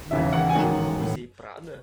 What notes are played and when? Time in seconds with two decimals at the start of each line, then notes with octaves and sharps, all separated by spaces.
0.11 E1 D#2 C#3 E3 E5
0.33 F#5
0.49 G#5
0.55 A1 G#2 D#3 F#3 F#5
1.00 A2